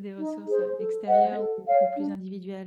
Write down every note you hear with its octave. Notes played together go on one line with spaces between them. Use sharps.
D#4
G#4 C5
A4
C5 D#5 F#5
A4
C#5 F5
D4